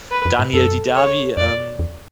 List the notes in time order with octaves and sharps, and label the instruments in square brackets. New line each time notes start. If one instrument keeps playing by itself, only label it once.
[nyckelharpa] B4
[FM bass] F2
G#2
[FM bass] F#2 [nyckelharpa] A4
[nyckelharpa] C#5
[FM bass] F2 [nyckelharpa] D5
[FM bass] E2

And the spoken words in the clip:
Daniel Didavi, ähm,